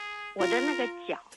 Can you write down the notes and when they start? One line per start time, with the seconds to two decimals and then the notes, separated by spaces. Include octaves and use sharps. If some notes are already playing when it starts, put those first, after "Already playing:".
Already playing: G#4
0.40 F4 A#4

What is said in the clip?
我的那个脚。